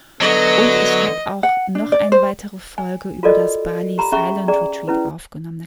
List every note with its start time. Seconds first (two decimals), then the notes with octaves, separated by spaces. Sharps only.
0.21 D3 F#3 B3 D#5
1.43 F#5
1.75 D4
1.92 D5
2.12 C5
2.78 G#5
3.23 F4 F#4 A4 A#4 D5 D#5
3.98 G4 A#5 B5
4.12 C#4 G#4 E5 A#5 C#6
4.48 G#4 D5 G5 A#5
4.87 C#4 E4 B4